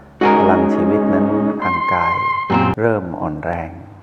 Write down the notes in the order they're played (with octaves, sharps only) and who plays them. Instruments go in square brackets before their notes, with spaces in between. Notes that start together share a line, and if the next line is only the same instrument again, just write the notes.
[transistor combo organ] G#3 C#4 D#4 [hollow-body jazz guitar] F#4 G#4 A#4
[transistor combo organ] C6
[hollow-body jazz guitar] F#2 A#2 C4 [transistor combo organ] G4